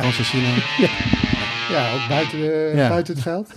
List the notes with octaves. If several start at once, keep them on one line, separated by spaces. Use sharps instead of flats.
A#2
A#2
B2
C3
C#3
D3
A2
G2
G2
G#2
A#2
A#2
A2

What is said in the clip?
Francesina. ja. ja. Ja. ook buiten, de, buiten het veld.